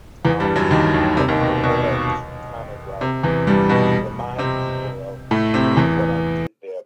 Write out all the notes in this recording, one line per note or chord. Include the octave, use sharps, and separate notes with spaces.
E2 E3
G2 G3
F#2 F#3
D#2 D#3
D#2 D#3
C3
D#2 D#3
B2
B2
C3
E2 E3
G2 G3
B2 B3
C3 C4
A2 A3
C3 C4
E2 E3